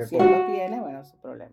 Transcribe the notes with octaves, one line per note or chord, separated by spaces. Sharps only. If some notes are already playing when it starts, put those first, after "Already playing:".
F#4